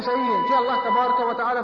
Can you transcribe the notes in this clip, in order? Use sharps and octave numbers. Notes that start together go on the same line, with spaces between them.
B5